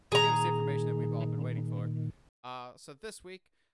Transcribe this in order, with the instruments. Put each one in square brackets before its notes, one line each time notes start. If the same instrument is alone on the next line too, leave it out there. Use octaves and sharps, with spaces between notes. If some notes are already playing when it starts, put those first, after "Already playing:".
[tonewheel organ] A#2 D#3 [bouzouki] G#4 A#5